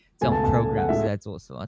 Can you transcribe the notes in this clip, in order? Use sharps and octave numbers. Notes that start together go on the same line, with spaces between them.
C#2 B2 A3 G#5
A5
A5
G#5
F#5
A2 G#3 E5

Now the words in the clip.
这种 program 是在做什么。